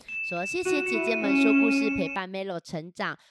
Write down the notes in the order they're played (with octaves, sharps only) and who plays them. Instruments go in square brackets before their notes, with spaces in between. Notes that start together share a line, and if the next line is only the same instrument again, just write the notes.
[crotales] E7
E7
[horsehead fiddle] F#4 [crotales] D#7
[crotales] C#7
[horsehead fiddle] E4
[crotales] D#7
[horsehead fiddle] C#4
[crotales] E7
E7
D#7
E7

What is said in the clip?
说谢谢姐姐们说故事，陪伴 Melo 成长。